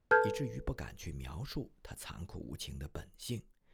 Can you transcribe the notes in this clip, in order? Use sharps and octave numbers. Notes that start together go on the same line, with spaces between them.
A4 B4 A5 F6 G6 G#6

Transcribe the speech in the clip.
以至于不敢去描述它残酷无情的本性，